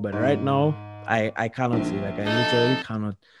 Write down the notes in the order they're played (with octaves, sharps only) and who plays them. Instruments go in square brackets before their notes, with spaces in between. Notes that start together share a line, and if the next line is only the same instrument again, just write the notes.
[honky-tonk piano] G#2
A#1
[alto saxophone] D#4 [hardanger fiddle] A4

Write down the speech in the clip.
But right now, I I cannot say like I literally cannot